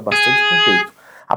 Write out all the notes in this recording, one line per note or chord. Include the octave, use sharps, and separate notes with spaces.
G#4